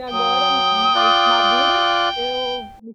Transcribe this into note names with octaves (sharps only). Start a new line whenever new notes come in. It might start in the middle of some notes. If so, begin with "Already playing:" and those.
F#3 G5 D#6
F4 D5 F#6